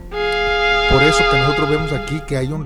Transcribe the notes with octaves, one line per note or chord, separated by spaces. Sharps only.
G#4 F5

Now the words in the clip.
Por eso que nosotros vemos aquí que hay un